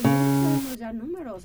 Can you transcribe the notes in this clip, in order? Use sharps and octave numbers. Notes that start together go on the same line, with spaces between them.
C#3